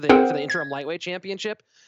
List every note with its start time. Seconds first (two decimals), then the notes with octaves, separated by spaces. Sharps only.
0.09 C4 G#4 A#4 C5 F#5 G5
0.50 G#6